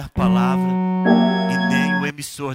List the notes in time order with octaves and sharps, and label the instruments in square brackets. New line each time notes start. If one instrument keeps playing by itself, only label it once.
[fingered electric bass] F#3
[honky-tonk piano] A#3 G4 E5 [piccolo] G#6